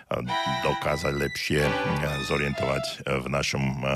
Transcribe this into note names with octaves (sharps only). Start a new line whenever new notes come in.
E4 F#5 G5 B5 A#6
B6
C#4 D4 G4 B4
D#6 A6
E5 F5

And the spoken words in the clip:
dokázať lepšie zorientovať v našom